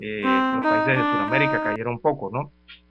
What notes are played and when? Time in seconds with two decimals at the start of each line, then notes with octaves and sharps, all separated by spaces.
0.23 C4
0.63 D#4
0.94 D4
1.30 D#4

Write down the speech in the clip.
los países de Sudamérica cayeron poco, ¿no?